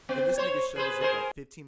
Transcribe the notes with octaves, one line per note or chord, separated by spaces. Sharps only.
B3
C5 C#5
G#4 B4 C5
G#4 A#4 C5